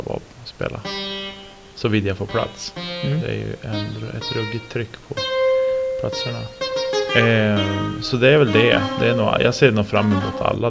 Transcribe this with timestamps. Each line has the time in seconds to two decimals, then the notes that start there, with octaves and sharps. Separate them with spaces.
0.85 G3
2.29 G3
2.76 F3
3.72 D#4
4.21 A#4
5.17 C5
6.12 A#4
6.61 C5
6.76 A#4
6.93 G#4
7.09 G4
7.56 D#4
8.47 D#4
8.53 C#4
8.71 C#4
8.77 C4
9.96 A#3
10.11 C#4
10.20 C4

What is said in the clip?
och spela. Så vill jag få plats. Mm. Det är ju en, ett ruggigt tryck på platserna. Eh, så det är väl det. det är nog, jag ser nog fram emot alla